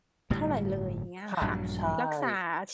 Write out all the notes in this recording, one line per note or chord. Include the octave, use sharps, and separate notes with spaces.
G1 A2 G3
A#1 G2 F#3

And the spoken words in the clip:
เท่าไหร่เลยอย่างเงี้ยค่ะค่ะใช่รักษา